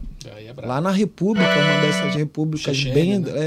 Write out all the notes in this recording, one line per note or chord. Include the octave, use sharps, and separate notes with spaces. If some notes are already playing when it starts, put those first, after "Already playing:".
F#3 B4 D5 E5 F#6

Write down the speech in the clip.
É lá na República, uma dessas repúblicas Chechênia, bem, né?